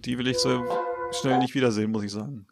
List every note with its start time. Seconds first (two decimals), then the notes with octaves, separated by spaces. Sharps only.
0.30 F4 B4
0.70 F3
1.31 G#4 F#5